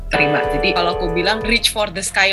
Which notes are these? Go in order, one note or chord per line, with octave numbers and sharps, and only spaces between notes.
G#4 A4 B4 D5 F#5